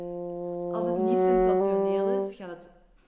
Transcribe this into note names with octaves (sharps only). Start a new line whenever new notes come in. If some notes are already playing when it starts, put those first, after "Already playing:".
Already playing: F3
F#3
G3